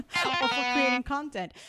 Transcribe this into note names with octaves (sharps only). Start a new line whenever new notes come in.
F4
C4
F4
A#4
B3